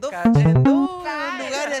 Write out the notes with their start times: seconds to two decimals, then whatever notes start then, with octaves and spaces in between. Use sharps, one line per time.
0.25 A#3
0.35 D3
0.45 E3
0.55 C3
0.65 C#4